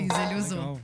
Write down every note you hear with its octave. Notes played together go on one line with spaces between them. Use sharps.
A#3
G#3